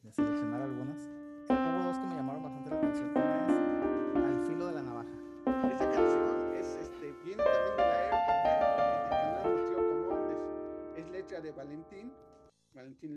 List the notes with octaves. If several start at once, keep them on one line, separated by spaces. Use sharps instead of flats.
D4
C4
D#4
D4
C4 D#4
D4 F4
D#4 G4
D4 F4
C4
C4
D#4 G4
F4 A4
D5
C5 D#5
D5 F5
F5 A5
F5 A5
D#5 G5
D5 F5
D5 F5
D#5 G5
F4 A4
F4 A4
D#4 G4